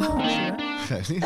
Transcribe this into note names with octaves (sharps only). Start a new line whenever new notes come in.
D#4
D4
C4
D3
D#3 A#3
D4